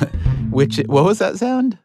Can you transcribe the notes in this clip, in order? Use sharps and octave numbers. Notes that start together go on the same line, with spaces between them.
E2
C3
A2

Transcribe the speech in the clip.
which. What was that sound?